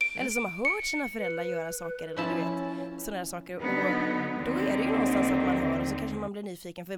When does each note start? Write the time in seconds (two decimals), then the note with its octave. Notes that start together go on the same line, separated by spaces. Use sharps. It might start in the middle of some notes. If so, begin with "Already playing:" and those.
0.01 D7
0.65 C#7
1.19 B4
2.17 F3 C#4 E4 A5
3.59 D3 F#3 B3 D#4
4.36 D#2 D3 D#3 C4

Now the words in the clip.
Eller som har hört sina föräldrar göra saker eller du vet sådana där saker. Och då är det ju någonstans att man hör och så kanske man blir nyfiken för